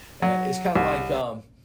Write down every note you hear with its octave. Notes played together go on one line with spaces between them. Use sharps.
F#3
C2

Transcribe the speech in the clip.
Uh, it's kind of like, um,